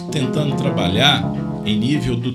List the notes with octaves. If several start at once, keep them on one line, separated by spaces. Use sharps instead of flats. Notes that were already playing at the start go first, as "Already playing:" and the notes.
Already playing: F3
B2
G#3
F#1
F3
E3
C#3
F2
D3
C#2
E3
G#3
G#3
F3
F3
B2